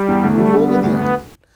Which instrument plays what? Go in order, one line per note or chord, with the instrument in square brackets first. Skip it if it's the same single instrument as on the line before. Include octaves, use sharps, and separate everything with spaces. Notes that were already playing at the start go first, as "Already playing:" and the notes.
Already playing: [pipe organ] G3
[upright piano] E2
[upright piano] D2 [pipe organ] A3
[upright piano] G3
[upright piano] D3 [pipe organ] B3
[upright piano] G3
[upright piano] D2 [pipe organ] B3
[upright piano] D2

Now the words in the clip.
പുരോഗതിയാണെങ്കിൽ